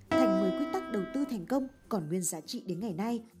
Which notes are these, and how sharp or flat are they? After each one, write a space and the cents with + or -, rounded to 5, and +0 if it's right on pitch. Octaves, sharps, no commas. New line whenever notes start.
C4 -30 E4 -30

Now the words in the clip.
thành 10 quy tắc đầu tư thành công còn nguyên giá trị đến ngày nay